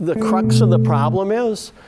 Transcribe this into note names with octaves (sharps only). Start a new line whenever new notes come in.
A3
B2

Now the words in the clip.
the crux of the problem is?